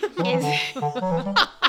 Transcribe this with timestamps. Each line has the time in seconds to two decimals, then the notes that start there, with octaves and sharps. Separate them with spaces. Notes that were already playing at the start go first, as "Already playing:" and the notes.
0.19 E3
0.23 F#3
0.32 E3
0.42 D3
0.82 D3
1.01 F#3
1.11 E3
1.25 G3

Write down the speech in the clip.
es,